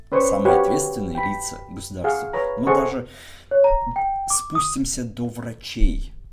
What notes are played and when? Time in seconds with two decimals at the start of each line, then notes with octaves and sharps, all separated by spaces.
0.12 C#4 B4 C5 D5 C#6
0.45 F#4 G4 B4 C#5 F5 F#5
1.15 G5 B5
2.04 G#4 F5 F#5
2.33 B4 C#5 A#5
2.67 G#4 A4 C5 D#5 F#5 C#6
3.51 C#5
3.64 A#5
3.96 G5
4.30 D6
4.55 D#6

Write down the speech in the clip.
самые ответственные лица государства, но даже спустимся до врачей.